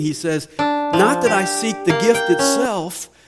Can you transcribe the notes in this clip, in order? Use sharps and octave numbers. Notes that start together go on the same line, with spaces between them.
D4
F3
G4
A#3
G5
C#4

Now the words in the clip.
he says, "Not that I seek the gift itself,